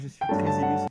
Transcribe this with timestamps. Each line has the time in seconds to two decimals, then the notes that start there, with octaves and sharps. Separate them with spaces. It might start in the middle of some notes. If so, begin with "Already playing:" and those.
0.21 G5
0.29 G2 F#3 A3 A5
0.46 A5
0.63 F#5